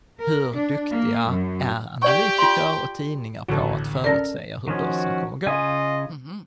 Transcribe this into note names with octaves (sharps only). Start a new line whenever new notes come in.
A#4
D4
A#3
F#2
G4 D5 G5 C#6
F4 C6
A1 D2 B2 F#4 A4
C#4 A4 A#4 D5
D#3 F3 C#4 F#4
C#3 F4 D#5 G#5